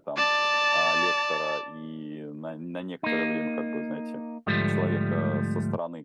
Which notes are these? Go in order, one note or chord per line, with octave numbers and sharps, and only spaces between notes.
D5 A5
A#3 D#4
D2 G#2 F3 G3 A3